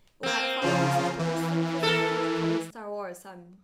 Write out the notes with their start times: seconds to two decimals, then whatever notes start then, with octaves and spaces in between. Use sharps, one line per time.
0.23 A#3 C4
0.62 C#3 F3 F4
1.19 E3
1.83 A4 A#4